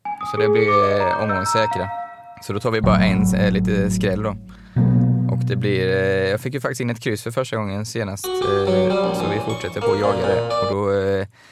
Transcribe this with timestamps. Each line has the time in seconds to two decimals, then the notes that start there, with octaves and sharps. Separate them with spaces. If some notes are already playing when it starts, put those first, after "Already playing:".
0.05 G#5
0.21 D#6
0.37 G#4
0.55 C#7
0.68 D6
0.82 D#5
1.00 A#5
1.13 G6
1.29 E6
1.46 A#5
1.58 A#5
1.71 F5
2.84 G#1 A2 F#3
4.76 B2 F#3 A#3 B3
8.24 F#4
8.42 G4
8.67 F#3
8.90 G3
9.04 A#1
9.20 E3
9.50 C#6
9.82 A#3
10.04 A#2
10.24 A#2
10.51 D5